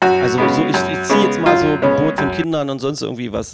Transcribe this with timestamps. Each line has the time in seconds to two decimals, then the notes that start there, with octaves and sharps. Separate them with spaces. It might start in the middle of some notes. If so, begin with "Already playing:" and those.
0.02 F#2 F#4
0.38 C#3 G#3 B3
0.74 F#2
1.09 C#3 G#3 B3
1.46 F#2 F4
1.82 C#3 G#3 B3 C#4
2.18 F#2